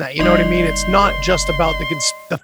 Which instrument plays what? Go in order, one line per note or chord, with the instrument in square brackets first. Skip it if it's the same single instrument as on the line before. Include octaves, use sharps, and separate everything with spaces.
[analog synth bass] F#1 [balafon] G3 D#4 [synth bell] D5 D#5 G6 [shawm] C6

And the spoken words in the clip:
that you know what i mean it's not Yeah. just about the cons- the